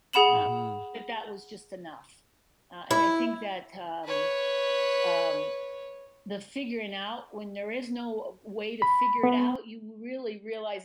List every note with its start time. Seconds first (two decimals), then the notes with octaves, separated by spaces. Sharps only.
0.13 G#4 F#5 B5 E7 F#7
2.91 E4
4.05 B4 C#5
8.82 B5
9.23 B3